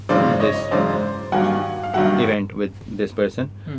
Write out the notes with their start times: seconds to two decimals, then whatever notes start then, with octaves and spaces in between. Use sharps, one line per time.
0.09 F#2 C#3 E3 G#3 C5 D5
0.40 C#5 D#5
0.71 F#2 C#3 E3 G#3 C5 D5
1.32 G2 D#3 F#3 A#3 F#5 G#5
1.83 F5
1.93 G2 D#3 F#3 A#3 E5 F#5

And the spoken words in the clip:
Hmm. This event with this person.